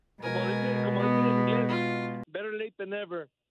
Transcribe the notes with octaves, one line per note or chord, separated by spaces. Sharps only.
B2 G#3 A#4 G#5
B3
F4